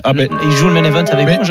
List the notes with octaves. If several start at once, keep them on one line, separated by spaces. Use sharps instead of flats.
G#3 D5 C#6 G6
F#6 C#7
G4 E5 G7